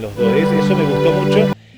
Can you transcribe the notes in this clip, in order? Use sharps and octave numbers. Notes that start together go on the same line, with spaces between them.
D3 G3 B4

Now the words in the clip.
los dos. Eso me gustó mucho